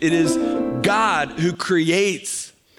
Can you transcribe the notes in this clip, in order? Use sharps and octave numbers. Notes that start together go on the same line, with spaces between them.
D4 F4
C4 E4
A#3 D4
A3 C4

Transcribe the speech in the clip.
It is God who creates